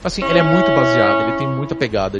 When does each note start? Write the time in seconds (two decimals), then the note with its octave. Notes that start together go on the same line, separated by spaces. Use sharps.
0.22 C#4 E4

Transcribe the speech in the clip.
Assim, ele é muito baseado, ele tem muita pegada